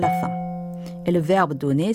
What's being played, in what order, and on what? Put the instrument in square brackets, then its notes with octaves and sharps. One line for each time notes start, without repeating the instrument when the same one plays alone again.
[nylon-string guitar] F3 F#5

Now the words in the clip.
la fin. Et le verbe donné,